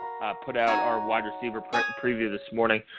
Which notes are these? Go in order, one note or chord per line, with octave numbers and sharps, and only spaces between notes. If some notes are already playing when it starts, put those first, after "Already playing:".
Already playing: F#4 A#4 F5 B5
D#4 F#4 C#5 G#5
C#5 G#5 D#6